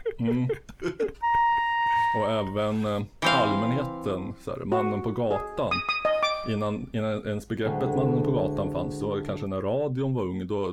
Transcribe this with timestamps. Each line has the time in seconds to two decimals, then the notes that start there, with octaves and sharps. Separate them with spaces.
1.23 A#5
3.22 E3 C4 F5
4.72 F#4
5.31 G#4
5.71 D#6
5.89 D#6
6.05 D#5
6.23 D6
7.65 D2 A2 G#3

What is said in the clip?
Mm. Och även eh, allmänheten, så här, mannen på gatan. Innan, innan ens begreppet mannen på gatan fanns, så kanske när radion var ung, då,